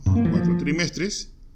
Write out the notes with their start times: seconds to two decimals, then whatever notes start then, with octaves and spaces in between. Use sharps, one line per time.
0.06 F#2
0.15 A#3
0.25 E3
0.34 F3